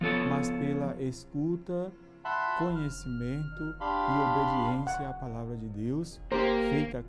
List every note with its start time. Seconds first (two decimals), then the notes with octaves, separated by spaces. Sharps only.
0.01 F3 B3 A4 C#5
2.25 E5 F#5 A5 B5 C6
2.75 F6
3.80 D4 G4 F5 B5 C6
4.87 F#5
6.32 A#3 G4 A#4 C5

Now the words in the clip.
mas pela escuta, conhecimento e obediência à palavra de Deus, feita